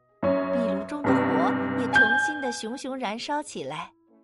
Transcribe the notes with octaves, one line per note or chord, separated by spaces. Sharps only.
F#2 C#4
B1 G2 C3
G#5 G6